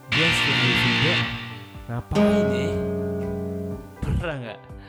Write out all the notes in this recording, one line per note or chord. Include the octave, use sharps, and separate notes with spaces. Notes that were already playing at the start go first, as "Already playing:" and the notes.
A#2 D4
F#2 C3 G#3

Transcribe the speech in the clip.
gue setelah wisuda ngapain nih pernah nggak?